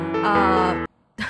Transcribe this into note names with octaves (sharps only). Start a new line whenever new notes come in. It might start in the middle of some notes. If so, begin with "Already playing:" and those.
Already playing: F#2 E3
A4
E2 B4
A4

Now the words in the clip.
呃。